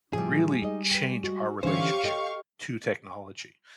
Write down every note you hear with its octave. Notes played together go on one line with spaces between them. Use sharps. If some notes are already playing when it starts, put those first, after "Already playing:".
A2 C#3 F3 G3 G#4
G#3 D#4 D#5
B4 G5
G#3 F#4
D3 E3 C#4 G4 C5 C#5 F5 C#6
A4 D#5 G5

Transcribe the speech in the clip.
really change our relationship to technology.